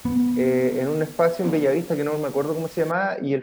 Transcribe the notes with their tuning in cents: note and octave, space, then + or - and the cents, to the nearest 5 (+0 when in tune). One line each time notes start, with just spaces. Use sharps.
B3 -10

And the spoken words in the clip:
eh, en un espacio en Bellavista que no me acuerdo cómo se llamaba, y el